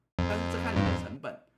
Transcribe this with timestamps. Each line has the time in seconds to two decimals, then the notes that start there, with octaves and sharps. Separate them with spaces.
0.19 F2
0.76 G2
0.86 F2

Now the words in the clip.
但是这看你的成本，